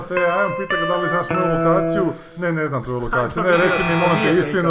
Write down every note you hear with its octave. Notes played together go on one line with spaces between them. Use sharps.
C5
D5
E3 E6
G#2 D#3 E5 G#5 D6 D#6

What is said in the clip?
sa AI-om, pita ga da li znaš moju lokaciju, ne, ne znam tvoju lokaciju, ne, Vidio reci sam, mi, to molim te nije istinu,